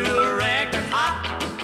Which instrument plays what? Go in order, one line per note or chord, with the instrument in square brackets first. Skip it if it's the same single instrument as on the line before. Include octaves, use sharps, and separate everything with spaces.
[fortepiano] E6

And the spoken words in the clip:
a record hop,